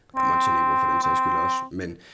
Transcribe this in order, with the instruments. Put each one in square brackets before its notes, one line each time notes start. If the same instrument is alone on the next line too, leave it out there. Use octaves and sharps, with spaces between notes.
[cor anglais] C4
C4